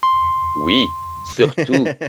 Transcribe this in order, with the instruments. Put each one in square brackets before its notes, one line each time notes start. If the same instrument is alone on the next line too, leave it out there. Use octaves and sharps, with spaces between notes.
[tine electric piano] C6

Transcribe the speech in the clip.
Oui, surtout.